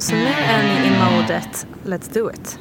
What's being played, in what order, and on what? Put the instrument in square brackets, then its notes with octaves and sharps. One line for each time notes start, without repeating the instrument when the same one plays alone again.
[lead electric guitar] E3
D3
C#3
C#3
C3
A#2
A2